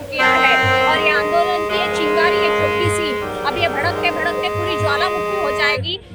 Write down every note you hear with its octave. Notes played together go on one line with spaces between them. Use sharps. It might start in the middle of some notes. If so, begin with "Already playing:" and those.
F#2 D#3 F#3 C4
G#3
F#2 C#3 F3 G#3
G#2 D#3 F#3 G3
G#3